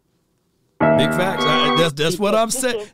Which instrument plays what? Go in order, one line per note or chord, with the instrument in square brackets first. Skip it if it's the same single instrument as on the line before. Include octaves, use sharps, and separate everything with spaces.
[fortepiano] D#2 E5 [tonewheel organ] G4
[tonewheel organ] B3 G4 [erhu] C#6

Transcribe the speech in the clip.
Big facts. I, that's that's what I'm saying.